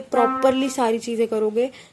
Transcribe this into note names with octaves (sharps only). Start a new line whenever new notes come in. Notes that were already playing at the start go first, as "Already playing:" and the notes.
C4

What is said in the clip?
प्रॉपरली सारी चीज़ें करोगे,